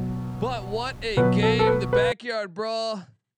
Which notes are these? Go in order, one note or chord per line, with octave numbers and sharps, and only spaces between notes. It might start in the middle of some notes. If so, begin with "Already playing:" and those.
Already playing: B2 F#3
B2 F#3 B4
A4
A4
B4
B4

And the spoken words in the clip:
but what a game! The backyard brawl.